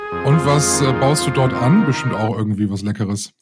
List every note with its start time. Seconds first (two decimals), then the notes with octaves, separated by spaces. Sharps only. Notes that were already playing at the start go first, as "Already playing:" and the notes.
Already playing: G#4
0.12 F2
0.32 F2 F4
0.52 G#3
0.73 D#3 F4
0.94 F2
1.15 F2
1.35 C3
1.56 D#4 A#4
1.76 D#3
1.97 D#4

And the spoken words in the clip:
Und was äh, baust du dort an? Bestimmt auch irgendwie was Leckeres.